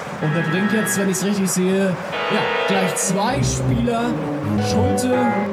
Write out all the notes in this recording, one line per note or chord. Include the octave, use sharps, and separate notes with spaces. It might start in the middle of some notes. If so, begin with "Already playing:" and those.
B2 G3 E4 G#4 A#4 G#5
G#2 D#3 A3 B3
B3
A#2 G#4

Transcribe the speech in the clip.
Und er bringt jetzt, wenn ich es richtig sehe, ja, gleich zwei Spieler. Schulte